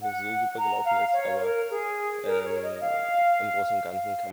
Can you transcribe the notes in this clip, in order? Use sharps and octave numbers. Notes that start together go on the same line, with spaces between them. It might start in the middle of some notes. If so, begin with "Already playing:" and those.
F#5
A#5
F5
C#5
A#4
G#4
A#4
C#5
D#5
F5
F5